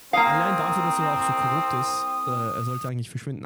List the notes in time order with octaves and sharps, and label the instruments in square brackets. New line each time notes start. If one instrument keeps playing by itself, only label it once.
[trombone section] C2 C4 [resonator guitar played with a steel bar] A#3 F5 [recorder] D#6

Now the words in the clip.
allein dafür, dass er auch so korrupt ist, äh, er sollte eigentlich verschwinden.